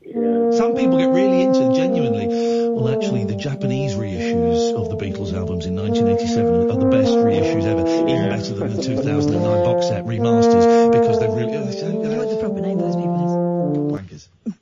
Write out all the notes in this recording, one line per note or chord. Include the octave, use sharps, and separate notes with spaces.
A#3
C4
A#3
A#3
A3
G3
G3
A#3
A3
G3
A3
A#3
A#3
C4
A#3
E3
G3
C3
D3
F3
A#3
A3
G3
A3
G3
F3
D3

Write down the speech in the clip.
Yeah. Some people get really into genuinely. Well, actually, the Japanese reissues of the Beatles albums in 1987 are, are the best reissues ever, even better than the 2009 box set remasters because they really uh, so, You know what the proper name for those people is? wankers.